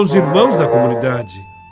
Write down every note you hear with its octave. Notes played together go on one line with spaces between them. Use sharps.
C#3
C3
C#3
C3
C#3
A#2
A#2